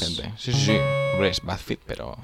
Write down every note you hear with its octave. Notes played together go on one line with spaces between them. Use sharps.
C#3
C#5